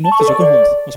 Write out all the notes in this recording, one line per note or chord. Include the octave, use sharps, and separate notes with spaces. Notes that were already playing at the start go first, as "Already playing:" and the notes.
A5
C#6
A4
D5